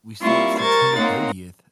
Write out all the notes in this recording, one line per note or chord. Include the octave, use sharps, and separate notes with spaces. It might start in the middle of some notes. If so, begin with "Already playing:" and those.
G3 A#3 C4 E4 F4 C#6
A#4 C5 C#6 G#6 A6
A#3 C4 D#4 C#5 F#5